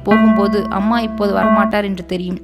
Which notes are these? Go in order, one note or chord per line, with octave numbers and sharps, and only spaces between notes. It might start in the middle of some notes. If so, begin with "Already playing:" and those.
A3
A3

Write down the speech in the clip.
போகும்போது அம்மா இப்போது வரமாட்டார் என்று தெரியும்.